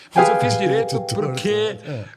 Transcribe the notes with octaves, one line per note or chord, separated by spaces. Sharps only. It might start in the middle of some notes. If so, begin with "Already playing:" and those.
G4 G#4 B4 F5 G5 G#5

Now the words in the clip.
Mas eu fiz direito, direito porque, é.